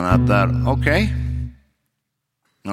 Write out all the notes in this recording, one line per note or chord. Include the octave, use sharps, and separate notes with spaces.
D2 B2